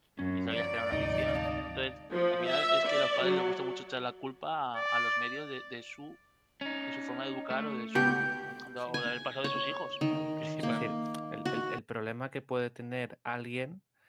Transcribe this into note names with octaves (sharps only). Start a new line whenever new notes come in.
F#2 C#4
F3 A#4 C#5 D5
D2 G#2 C3 D#4
F2 F5 A5
F3
E5
D5
F#3
D5
C#4 D#4
A3
C#2 B2 B3 G4 G6
G#5
C#5
D#3
A#3
F#4